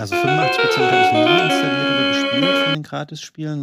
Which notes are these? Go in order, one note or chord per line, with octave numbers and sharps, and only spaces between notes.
F4
F#4
C5
A#4
A4
F#4
F#4
D#4
F4
F#4
C#4
C#4